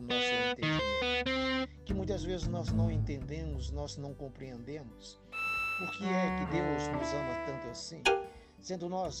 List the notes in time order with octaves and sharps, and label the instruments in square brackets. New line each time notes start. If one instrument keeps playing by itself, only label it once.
[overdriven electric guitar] B3
D#3
C5
B3
C4
[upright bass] F1 D#4
A2 C#3
G#1 A2
C#2
[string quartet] E6
F#3
D3
E4
[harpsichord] G4 A#4 F5 F#5 G#5 A5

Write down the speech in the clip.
nosso entendimento que muitas vezes nós não entendemos, nós não compreendemos. Por que é que Deus nos ama tanto assim? Sendo nós